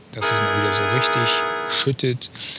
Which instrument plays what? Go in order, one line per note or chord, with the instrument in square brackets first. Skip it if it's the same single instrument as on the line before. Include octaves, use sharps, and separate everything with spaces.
[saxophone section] B3 D#4 E4 G#4 A#4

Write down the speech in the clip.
dass es mal wieder so richtig schüttet,